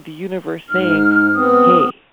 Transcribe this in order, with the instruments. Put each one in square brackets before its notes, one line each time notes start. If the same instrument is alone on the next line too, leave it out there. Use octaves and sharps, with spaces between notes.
[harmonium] G#2 [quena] F6
[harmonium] B3 C4 [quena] D#6